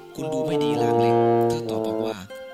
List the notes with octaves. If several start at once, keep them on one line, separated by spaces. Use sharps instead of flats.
D#3
D3
A#2
A2